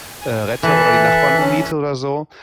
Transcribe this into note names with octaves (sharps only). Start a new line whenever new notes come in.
G#5
E3 A4 E5 F#6
C#4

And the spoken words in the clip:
äh, rette oder die Nachbarn umniete oder so.